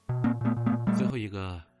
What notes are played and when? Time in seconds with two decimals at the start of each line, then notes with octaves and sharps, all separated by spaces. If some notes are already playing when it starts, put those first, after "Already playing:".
0.09 B2
0.24 A#2 A#3 C4
0.41 A#2 A3 B3
0.57 A#2
0.66 A3 B3
0.72 A#2
0.87 A#2 G3 A3